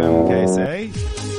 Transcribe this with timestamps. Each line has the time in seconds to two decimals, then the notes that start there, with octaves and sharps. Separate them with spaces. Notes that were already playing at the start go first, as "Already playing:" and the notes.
Already playing: E2
0.24 F#2